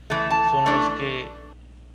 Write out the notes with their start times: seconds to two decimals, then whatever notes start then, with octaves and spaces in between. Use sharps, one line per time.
0.10 E3 A3
0.30 A5
0.66 E3 A3 D4